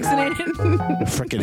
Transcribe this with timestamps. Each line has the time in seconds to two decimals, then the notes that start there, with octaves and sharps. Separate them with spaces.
0.03 D#3 G#5
0.18 D6 F#6 C7
0.59 G2 G#4
0.80 F3 F#5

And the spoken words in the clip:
Vaccinated? The freaking